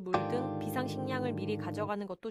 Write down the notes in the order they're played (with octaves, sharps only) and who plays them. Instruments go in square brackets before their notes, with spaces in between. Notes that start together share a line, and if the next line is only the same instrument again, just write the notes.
[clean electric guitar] G#2 D3 D#3 D4 F4 G4